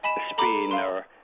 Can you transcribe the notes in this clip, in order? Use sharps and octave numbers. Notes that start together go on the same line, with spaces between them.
D#5 G#5 B5 B6 E7
A4 A#5 B5 D6
F5 C6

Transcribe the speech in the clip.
a spin or